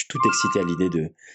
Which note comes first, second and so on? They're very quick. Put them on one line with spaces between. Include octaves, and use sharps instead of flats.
D6 C6 E7 F6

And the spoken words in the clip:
suis tout excité à l'idée de,